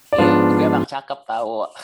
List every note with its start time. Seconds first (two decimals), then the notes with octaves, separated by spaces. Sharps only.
0.13 D5
0.18 G#2 F3 B3 D4 F4 F5